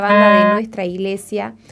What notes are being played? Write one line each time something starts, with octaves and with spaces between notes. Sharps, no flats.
G#3